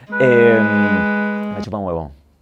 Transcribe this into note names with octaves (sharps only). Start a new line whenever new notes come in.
G#3 B4